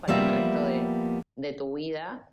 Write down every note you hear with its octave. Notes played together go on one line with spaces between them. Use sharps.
F3 G3 A#3 B3 E5